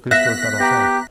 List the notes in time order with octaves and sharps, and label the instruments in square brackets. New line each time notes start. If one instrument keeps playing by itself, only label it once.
[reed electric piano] B3 [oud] E5 [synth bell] F#6 A#6 B6
[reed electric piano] B3 A#5 [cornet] G4